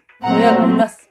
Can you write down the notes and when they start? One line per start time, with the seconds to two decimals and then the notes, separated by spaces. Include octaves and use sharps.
0.23 A#2 F#3 A3 C4 F#5 A#5